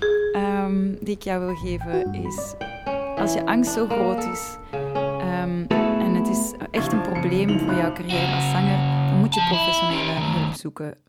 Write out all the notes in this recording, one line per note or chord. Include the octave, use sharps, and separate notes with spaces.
G#4
B5
A1
G5
F#4
G2
B5
D5
G5
C#4
E3
D4
A#3
A4
C#3
C#4
A3 B3 E4 F#4 G#4 A4
A1 C3 D4 F5 C#6 G#6
F3 D4
F2 C#3 C#7
F1 C#2 D#4 E4 F7 F#7
C3 F3 D#4 F5 B5 F#6
C#3 F#4
F3 A5
E4
C#4 G4
D#3 A3